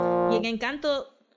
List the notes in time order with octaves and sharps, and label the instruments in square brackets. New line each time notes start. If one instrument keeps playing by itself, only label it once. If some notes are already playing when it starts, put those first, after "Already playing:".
Already playing: [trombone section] A#2 F3